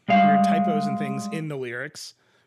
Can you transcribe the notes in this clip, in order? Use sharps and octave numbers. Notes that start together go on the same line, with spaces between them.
G3 G#3 F5